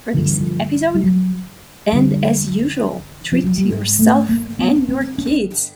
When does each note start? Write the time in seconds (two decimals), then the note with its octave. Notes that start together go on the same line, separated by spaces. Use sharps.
0.14 G2 D3 F3
0.27 E3
0.40 F3
0.95 G3
1.04 F#3
1.92 F2 D3 G3
3.32 F3
3.44 F#3
3.58 G3
3.70 G#2 G#3
3.99 A3
4.29 A#3
4.59 B3
4.89 C4
5.18 C#4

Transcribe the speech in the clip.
for this episode. And as usual, treat yourself and your kids